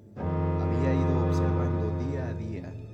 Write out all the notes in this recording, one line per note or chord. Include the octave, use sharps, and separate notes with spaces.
F2 D#3